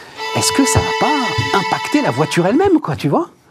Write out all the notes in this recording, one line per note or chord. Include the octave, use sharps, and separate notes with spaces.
A4 A5 B5